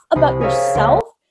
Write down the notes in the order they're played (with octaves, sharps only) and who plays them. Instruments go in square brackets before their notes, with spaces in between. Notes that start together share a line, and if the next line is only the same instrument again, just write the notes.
[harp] C2 C4 B5 D#6 C7
G#4 A#4 C#5 E5 F5
C#2 A#3 C6 D7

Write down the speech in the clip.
about yourself